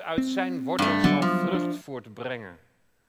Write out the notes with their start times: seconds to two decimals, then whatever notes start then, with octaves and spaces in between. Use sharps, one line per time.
0.18 C4
0.79 G2 A3
1.04 D3 F#3 G3 B3
1.22 F3
1.54 D4